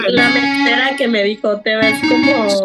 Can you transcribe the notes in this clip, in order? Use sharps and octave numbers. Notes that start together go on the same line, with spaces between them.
C#4
C#4
D#4
C#4